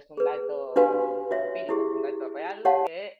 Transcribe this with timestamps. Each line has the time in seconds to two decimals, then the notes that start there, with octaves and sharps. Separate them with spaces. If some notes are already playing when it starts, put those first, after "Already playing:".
0.17 G#4 B4
0.76 D4 F#4 G4 B4 F5 G#5
1.31 F#4 C#5 E5
1.69 E4 G4 G#4
2.65 G4 C#5 F5 F#5 A5